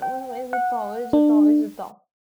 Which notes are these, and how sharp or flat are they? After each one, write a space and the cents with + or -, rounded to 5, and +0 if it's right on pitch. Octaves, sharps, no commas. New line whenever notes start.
G5 -25
F#5 -15
D4 +25